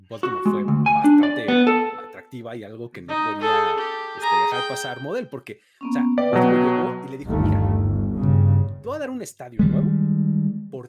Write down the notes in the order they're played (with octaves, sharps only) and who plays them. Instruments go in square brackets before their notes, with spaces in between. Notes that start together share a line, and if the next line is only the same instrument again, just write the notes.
[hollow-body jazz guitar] F#4
G#3
D2
G#5
D4
D5
B3
A4
[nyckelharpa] D#4
G#4 A4
G4
G#4 A#5
G5
[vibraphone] A#3 B3 C#4
[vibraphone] B4 E5 G5 [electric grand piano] D5
[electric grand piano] B2 F#3
[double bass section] G1 D#2 A3
G1
G2 C#3
[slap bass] D#3 G3 G#3